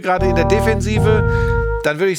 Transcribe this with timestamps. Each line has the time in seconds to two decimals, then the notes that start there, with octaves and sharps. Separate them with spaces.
0.19 D#1 A#2 G3
0.97 G#1 A#4